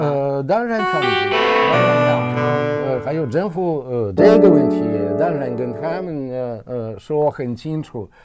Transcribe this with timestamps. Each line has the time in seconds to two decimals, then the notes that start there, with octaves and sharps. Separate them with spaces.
0.78 F#4
1.04 G4
1.32 A3 C4 B4
1.73 B2 D4
2.36 D3
4.17 F#3 A3 D4 G#4 E5